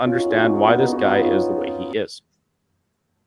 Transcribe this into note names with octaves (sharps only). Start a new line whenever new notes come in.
C#4 F4
D#4 F#4
F4 G#4
D#4 F#4
D#4 F#4
B3 D#4
B3 D#4
D#4 F#4
B3 D#4
C#4 F4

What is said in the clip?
understand why this guy is the way he is.